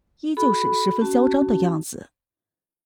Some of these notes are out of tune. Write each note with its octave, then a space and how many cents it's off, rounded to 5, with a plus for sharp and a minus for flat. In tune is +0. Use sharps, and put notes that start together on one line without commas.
F#4 +0 A4 -35 B5 +0
C#4 +0 F#4 +25 A5 +10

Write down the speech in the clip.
依旧是十分嚣张的样子。